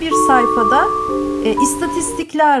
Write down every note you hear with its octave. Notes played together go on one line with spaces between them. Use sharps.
D#4 F#4 A4 C#6
D6
D6
D4 G4 C5
B5
F#4 A#4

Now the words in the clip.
bir sayfada e, istatistikler